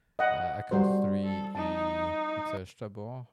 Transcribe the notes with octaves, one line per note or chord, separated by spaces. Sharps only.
D#5 F#5
G3 F#4 C5
A4
D#4 A5